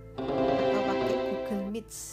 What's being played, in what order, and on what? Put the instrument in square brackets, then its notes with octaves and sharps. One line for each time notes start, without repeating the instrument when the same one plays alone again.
[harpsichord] C3 [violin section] C4 E4 G4 C5
[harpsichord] C#3
C3
C#3
C3
B2